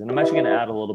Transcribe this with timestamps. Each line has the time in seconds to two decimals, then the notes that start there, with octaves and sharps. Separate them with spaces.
0.10 G4
0.13 D#5
0.15 E4
0.18 E5
0.21 B4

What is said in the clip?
And i'm actually going to add a little